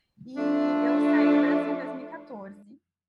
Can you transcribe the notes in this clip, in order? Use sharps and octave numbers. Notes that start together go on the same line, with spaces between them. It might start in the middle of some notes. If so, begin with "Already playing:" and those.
F3 A3 D4